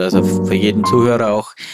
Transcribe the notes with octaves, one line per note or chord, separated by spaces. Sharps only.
G2 F#3 A#3
C6